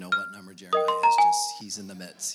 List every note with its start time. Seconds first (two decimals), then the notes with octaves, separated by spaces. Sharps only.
0.12 F6
0.73 A#4 D#5 G5 D#6
0.88 C6
1.03 A#5
1.18 G#5